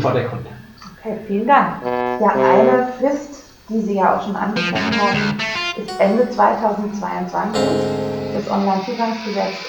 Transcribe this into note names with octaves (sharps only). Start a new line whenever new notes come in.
B2
C3
F3
F#2
A#3
D2
A3
F4
F#4
D2 G#2 C4 F5